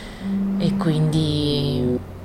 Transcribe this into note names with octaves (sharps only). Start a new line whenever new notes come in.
G3
C#3
B2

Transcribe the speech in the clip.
e quindi